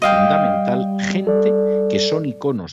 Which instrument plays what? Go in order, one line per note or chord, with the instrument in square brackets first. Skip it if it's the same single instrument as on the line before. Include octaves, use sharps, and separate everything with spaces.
[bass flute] G3 [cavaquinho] D#5 F5 G5
[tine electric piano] A4 D5